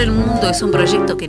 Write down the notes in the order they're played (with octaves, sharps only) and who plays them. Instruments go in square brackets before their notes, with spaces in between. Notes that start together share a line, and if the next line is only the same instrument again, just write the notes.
[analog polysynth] A#1 A2
[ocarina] F5
[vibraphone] F4 G#4 [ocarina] F#4
[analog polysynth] C#3 G3 G4